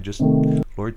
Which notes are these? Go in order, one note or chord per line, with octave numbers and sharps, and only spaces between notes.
C3 D#3 A3